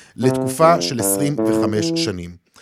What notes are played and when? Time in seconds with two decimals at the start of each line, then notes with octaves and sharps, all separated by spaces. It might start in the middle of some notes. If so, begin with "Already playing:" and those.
0.23 C3
0.60 F2
1.00 G2
1.38 A2
1.76 E3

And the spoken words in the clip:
לתקופה של 25 שנים.